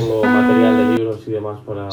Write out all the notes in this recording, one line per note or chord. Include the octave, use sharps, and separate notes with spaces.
B3